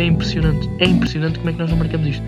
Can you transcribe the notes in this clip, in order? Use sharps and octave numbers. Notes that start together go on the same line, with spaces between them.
G2 E3 G#3
F3 A#3 C#4